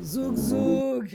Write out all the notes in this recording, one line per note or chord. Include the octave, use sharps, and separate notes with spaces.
F2
C#2
G#2
E3